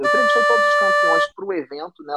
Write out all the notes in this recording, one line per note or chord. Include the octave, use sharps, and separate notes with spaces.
D5